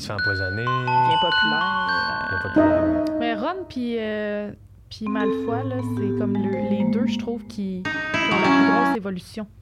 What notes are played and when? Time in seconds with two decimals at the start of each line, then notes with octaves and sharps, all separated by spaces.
0.19 F#6
0.67 C6
0.87 A5
1.11 F#7
1.32 F#6
1.61 C#6
1.89 G6
2.56 D#4 D#5 E5
5.07 C4
5.20 A4
5.48 A2
5.79 B3
5.97 G4
6.35 G#3
6.53 C5
6.80 A#3
7.85 D#4
8.14 E4
8.31 F#3
8.44 C#4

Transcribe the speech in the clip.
se fait empoisonner. bien populaire. euh, Bien populaire, ouais. Mais Ron puis euh, puis Malfoy, là, c'est comme le- les deux, je trouve, qui, qui ont la plus grosse évolution